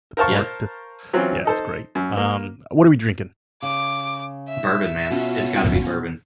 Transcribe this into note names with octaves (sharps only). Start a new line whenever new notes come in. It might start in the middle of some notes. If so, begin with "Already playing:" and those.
A#4 C5 F5 A5 C#6
E3 F#3 C4 C#4 F4
D#4 A4 C5
F#2
A#3
C#3 D6
E5
B2 C#4 F4 F#4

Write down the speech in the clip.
The pork, yep. yeah, it's great. Um, what are we drinking? Bourbon, man. It's got to be bourbon.